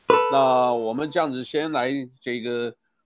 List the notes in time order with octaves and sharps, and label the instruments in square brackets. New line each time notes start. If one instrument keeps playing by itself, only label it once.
[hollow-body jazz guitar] A4 B4